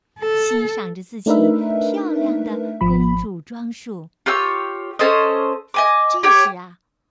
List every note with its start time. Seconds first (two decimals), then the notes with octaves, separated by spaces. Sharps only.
0.20 A4
1.26 A3 D4 D#4 A#4 B4 E5
2.81 G#1 F3 B5
4.26 F4 G4 C#5 E6
4.99 C#4 A4 C5 D#5
5.74 D#5 G#5 D6
6.23 G4 C#5 G5